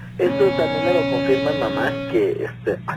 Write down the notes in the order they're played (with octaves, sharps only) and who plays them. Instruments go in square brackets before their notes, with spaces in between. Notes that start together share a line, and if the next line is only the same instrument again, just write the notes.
[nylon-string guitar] E2 C#3 [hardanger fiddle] C#4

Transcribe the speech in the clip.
esto también me lo confirma mamá que este